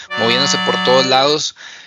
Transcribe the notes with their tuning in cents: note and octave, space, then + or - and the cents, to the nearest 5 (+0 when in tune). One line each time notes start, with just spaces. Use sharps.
F#3 -5 D5 +0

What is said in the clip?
moviéndose por todos lados,